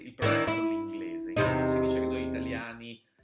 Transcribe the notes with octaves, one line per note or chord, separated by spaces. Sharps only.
D#3 E3 D4
E4
E2 C3 D#4